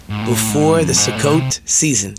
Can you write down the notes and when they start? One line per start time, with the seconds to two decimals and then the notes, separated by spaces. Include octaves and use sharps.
0.10 G#2
0.21 A2
0.49 G#2
0.78 F2
0.97 G#2
1.16 A2
1.34 C3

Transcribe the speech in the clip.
before the Sukkot season.